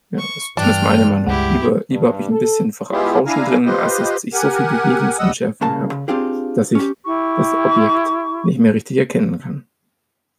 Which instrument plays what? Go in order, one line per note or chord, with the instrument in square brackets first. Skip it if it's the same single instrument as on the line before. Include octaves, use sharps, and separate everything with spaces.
[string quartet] C#6
[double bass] G2 [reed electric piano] E3 [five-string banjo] D4 [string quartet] G5 F6
[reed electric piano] C#2 G#3 F#5 [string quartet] E4 G4
[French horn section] G2
A4
[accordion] G#3 B3 E4 F4 G4 G#4
D4 E4 F5 G#5 A#5
F4 G4 B4 C5 D#5
G4 A#4 F#5 G#5
D2 G3 D#5 F#5 D#6 E6
[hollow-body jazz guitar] C2 C#3 A#3 A5
C#3
C4 D4 F4 G4 G#4
C#4 G4
[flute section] E4 G4 C#6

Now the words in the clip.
Ja, das ist zumindest meine Meinung. Lieber, lieber habe ich ein bisschen Rauschen drin, als dass ich so viel Bewegungsunschärfe habe, dass ich das Objekt nicht mehr richtig erkennen kann.